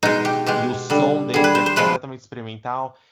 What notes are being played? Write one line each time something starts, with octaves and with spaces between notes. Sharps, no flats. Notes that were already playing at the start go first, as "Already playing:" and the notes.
B2 G#3 D#4
G4
B2 G#3 G4
D3 G3
D3 G3 G#4
B4
C5
C5
C3 F3 G#3 B4